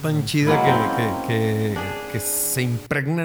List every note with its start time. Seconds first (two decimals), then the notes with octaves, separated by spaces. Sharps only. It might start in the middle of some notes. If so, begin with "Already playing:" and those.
0.47 F#3 G#3 A#3 E4
0.67 C4 C#4
1.76 D4 G#4